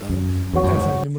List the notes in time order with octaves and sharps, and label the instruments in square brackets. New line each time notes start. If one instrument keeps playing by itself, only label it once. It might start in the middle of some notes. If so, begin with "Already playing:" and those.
[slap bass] F#2
[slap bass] E2 [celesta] F#4 C#5 F#5 C#6
[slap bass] F#2
G#2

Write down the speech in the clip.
da, efendim